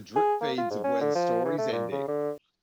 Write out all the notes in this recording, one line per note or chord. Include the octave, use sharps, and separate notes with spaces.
G#4
A#3
F4
G#2
C#4
D3
F3
E3
A3
A#2
C#3
D3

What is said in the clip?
drip feeds of where the story's ending,